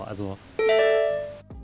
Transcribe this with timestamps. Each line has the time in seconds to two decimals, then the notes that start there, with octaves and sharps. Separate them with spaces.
0.59 A4
0.69 E5
0.79 D5